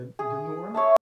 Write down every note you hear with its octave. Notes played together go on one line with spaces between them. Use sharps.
G#4
C#5 E5 A5